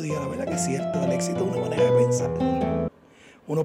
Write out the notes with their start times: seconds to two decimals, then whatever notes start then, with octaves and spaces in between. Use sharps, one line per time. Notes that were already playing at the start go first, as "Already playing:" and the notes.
Already playing: A3
0.09 F2 C5
0.47 E5
0.51 F3 F5
0.79 E5
0.93 F3
1.02 E5
1.07 D5
1.35 B2 B4
1.56 A4
1.77 B2 B4
2.19 E2
2.40 C4
2.61 E2 A3